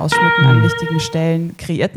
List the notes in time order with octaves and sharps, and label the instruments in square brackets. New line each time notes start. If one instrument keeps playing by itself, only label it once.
[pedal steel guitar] A#4